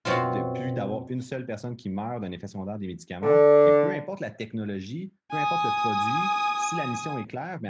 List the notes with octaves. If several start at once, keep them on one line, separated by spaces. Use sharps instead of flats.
F#2 B2 F#3 C4 F4
D3
G#5 D#6